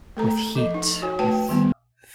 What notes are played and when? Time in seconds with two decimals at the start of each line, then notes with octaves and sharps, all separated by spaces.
0.17 A3 A4 A#5
0.55 F3 A4 D#5
0.74 D#4
1.02 F#4 C#5 G#5
1.19 A3 F#4 B4 G5 A5
1.49 D#3 G3 B3